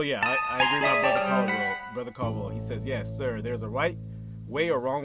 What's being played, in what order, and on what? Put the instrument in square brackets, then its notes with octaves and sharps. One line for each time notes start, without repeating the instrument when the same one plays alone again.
[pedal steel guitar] A5 D#6
G#5 A#5 C6
G#4 D5 E5 D#6
C#5 D5 G5 A5
G3 C5 G5 D#6 F6
F#5 B5
[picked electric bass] A1 A2